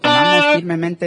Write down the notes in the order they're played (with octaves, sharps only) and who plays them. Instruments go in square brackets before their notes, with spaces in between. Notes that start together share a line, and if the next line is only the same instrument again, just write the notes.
[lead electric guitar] D4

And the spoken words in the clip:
tomamos firmemente